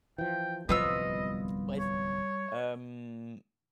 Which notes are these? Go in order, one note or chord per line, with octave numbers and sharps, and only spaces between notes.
E3 F3 G5
D1 C2 F3 G3 B3 F4 D#5 E6
C#5